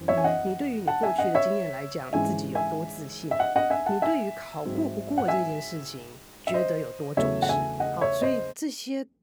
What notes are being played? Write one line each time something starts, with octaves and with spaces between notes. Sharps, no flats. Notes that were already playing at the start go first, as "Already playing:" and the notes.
Already playing: F#2 E3 C4
C#5 E5
G#5
D#5 F#5
F#5 A5
E5 G#5
D#5 F#5
C#5 E5
G#2 E3 G#3 C#4 E5 G#5
E5 G#5
E5
D#5 F#5
D#5 F#5
E5 G#5
F#5 A5
E5 G#5
G#2 F#3 C4
F#5
E5 G#5
E5
C5 D#5
E2 C#3 F#3 A3 C#5 E5
F#5
E5 G#5
D#5 F#5
C#5 E5
C5 D#5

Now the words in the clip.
嗯你对于你过去的经验来讲，自己有多自信？你对于考过不过这件事情，觉得有多重视？好，所以这些